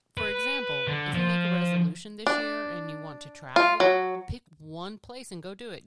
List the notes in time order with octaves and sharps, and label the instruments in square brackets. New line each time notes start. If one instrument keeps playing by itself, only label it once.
[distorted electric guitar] B4
D3
F3
[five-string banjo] D4
F4
F#3